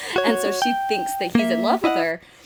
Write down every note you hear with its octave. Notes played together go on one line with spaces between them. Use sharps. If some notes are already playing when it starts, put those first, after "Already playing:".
F#4 C#5
G5
A#3 E5
E4 D#5 F5 F#5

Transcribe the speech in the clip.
and so she thinks that he's in love with her,